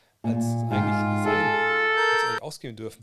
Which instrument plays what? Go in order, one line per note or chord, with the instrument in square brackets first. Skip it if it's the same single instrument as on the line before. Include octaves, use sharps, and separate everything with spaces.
[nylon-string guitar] A#2
[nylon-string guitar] G#2 G5 [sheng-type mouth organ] F4
[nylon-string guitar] G#4 [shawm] A4
[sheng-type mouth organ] A#4 G6